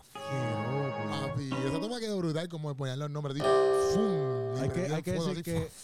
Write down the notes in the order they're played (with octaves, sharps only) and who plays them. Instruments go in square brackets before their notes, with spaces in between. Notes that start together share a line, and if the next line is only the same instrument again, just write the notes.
[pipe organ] G#2 D#3 C#5 [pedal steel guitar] G#4
[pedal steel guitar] C#4 D#4 B4
[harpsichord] C2 C3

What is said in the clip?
Keropi. Papi, esa toma quedó brutal, como de poner los nombres así. ¡Fum! Y hay que, hay decir así, que,